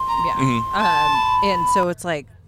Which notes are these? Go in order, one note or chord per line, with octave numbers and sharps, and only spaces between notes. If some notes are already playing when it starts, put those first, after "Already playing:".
Already playing: C6
A#5
A5
B5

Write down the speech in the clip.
Yeah. Mm-hmm. Um, and so it's like,